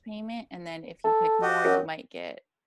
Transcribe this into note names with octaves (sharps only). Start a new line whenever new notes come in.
A4
F#4 G4 D#5
F#2